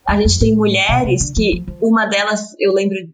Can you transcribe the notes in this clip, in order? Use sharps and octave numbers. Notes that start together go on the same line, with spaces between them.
E2
F2
A2
B2
C3
D3
F3
F3
F3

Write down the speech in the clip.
A gente tem mulheres que, uma delas, eu lembro